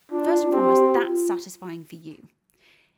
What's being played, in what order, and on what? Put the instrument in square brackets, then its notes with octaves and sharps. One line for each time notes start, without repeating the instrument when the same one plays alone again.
[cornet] D4 [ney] F4
[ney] F4
[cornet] C4 [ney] G4
[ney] G4
G4
F4